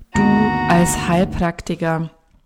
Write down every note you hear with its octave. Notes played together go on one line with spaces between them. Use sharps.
D2 G2 D#3 A#3 B3 F#4 A#5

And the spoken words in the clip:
du als Heilpraktiker